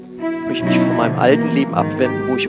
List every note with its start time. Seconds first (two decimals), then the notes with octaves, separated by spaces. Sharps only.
0.20 E4
0.60 B2 F#3 C#4 D#4 E4
1.00 B2 D3 F3
1.31 E3 A#3
1.73 G#2 D#3
2.03 G4